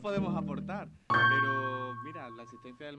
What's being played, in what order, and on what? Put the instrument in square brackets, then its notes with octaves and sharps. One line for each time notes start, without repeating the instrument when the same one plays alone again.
[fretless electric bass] D#2 D#3 G3
[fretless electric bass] A#2 [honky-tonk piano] C#6 G6